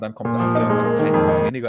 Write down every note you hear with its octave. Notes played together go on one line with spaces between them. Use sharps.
A#2
F3
D#4
G#3
A#3
D#3
F2
D#4